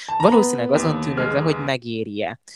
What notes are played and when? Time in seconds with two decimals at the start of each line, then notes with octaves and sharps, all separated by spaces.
0.09 A5
0.20 A#5
0.32 B3 B5
0.75 D#2
1.18 G#3 F6